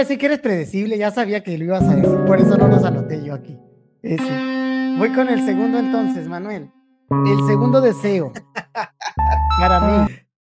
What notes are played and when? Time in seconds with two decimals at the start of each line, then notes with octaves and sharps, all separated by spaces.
1.80 D3 F#3 G3 C4 F5
2.03 F4 F#4 C#5 D#5
2.27 C#5
2.38 F3 A3 B3 F#4
2.61 B2 D3 A#3 C4 G#4 F#5
4.19 C4 C5
7.11 C#3
9.17 D2 A5
9.50 E6
9.82 G#3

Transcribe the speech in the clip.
decir que eres predecible, ya sabía que lo ibas a decir, por eso no los anoté yo aquí. Ese. Voy con el segundo entonces, Manuel. El segundo deseo para mí.